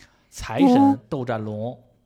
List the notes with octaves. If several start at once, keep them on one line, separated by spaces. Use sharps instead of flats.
C#4
B3
C#4